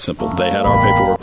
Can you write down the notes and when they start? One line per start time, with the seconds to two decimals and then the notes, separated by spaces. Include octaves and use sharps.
0.18 A3 A#3
0.65 A1 E2 G#2 G3 A#3 B5